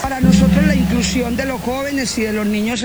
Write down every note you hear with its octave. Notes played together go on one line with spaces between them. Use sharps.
C#2 F3 G3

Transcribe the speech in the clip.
Para nosotros la inclusión de los jóvenes y de los niños